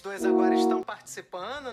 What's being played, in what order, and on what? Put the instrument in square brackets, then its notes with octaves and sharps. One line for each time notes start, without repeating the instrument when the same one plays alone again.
[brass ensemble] A#3 E4 F#4